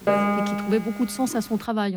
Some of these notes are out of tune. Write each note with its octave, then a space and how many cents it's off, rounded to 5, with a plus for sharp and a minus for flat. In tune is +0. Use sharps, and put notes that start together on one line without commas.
G#3 -30